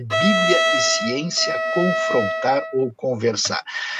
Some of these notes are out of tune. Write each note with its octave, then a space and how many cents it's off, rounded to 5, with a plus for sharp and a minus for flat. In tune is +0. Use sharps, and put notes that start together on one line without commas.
E5 -15
E5 -30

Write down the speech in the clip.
Bíblia e ciência confrontar ou conversar.